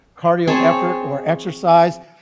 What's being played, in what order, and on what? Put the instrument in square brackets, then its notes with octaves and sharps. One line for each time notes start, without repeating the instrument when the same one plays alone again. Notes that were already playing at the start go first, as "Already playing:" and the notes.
[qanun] C4 G#4 C#5 A5